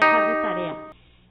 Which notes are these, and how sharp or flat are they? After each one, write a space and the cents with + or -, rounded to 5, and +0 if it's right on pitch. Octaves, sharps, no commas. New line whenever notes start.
D#4 +0 G4 +0